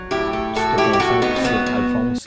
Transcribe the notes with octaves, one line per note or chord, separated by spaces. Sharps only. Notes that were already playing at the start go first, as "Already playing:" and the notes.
Already playing: F#3
A2 E4 G4
A3
A2 F#4 A4
F#3 E4 G4
G4
A2 F#4 A4
A2 B3 D#4
C4
F#3 B3
F#3